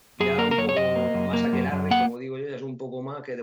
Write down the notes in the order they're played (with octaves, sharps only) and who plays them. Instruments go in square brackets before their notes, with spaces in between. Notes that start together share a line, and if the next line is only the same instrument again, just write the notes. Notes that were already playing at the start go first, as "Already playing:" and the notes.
[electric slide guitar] F#2 G#4
A#3 A#4
A#4
F#2 C#5
C#5
F#2 D#5
A#3
F#2
A#3
F#2
F#2
A#3 F#5